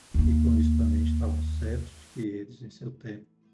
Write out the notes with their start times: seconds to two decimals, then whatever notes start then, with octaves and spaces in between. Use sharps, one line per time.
0.14 D#2 A#3